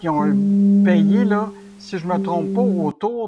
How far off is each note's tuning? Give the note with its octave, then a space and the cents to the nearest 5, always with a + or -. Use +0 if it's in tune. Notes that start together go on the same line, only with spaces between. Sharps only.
G3 +35
G3 -10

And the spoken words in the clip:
ils ont payé, là, si je me trompe pas, autour